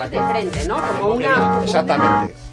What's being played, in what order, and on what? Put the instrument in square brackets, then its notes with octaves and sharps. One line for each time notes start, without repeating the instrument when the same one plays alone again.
[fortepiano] F#2 [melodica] A#3 C#4 G#4 D#5
[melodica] A#3 C#4 G#4 D#5
[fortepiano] F#2 [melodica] A#3 C#4 G#4 D#5
[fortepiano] G#2 [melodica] A#3 C#4 G#4 D#5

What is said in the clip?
De frente, ¿no? Como una, Exactamente.